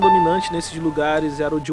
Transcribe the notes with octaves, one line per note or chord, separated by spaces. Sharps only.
A5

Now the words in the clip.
dominante nesses lugares era o de